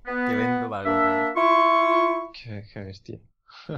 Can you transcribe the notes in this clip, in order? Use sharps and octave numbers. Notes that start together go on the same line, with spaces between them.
B3
A#3 D4 E5
E4 F4 C#6